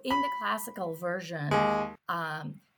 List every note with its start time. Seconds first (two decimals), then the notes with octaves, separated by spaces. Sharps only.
0.11 B5
1.51 D#2 G#3